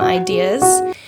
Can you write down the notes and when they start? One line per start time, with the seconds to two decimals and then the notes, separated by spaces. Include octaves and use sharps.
0.01 F#4
0.31 G#4
0.62 F#4